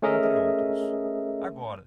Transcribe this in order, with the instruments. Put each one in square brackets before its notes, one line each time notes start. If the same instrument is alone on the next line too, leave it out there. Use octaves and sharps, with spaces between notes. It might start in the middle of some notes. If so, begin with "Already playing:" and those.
[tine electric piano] A3 C#4 G#4 A#4 D#5 E5